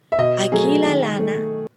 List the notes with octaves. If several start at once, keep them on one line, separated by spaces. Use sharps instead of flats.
E5
B2 D#5
F#3 A3 G#4
D#3
A3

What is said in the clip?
aquí la lana